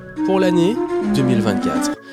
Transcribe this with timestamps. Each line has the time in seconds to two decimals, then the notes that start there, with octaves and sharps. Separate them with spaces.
0.17 D#4
0.75 F4
0.89 F4
1.03 G#3
1.17 G3
1.32 G#3
1.46 B3
1.60 C4
1.75 D4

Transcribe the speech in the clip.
pour l'année 2024.